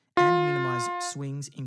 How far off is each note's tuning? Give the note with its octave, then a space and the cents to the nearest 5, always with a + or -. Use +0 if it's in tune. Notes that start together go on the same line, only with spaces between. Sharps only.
F4 +20